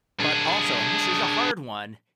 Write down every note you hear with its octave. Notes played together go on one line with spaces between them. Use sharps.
D4 G#4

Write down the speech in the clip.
But also, and this is a hard one,